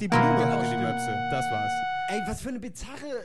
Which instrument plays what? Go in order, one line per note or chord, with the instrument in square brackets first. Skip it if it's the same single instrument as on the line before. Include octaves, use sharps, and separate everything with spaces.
[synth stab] B2 D#3 [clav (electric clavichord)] A#3 [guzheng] E4 F4 A#4 [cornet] F#5